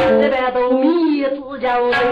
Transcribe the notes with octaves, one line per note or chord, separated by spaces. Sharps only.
A3
C4